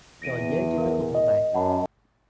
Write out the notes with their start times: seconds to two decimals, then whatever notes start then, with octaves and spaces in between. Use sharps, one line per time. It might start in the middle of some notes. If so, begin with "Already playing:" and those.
0.22 E2 A#6 D7 D#7
0.78 A#4 F5
1.15 D#5
1.54 F#2 F#5 A5 B5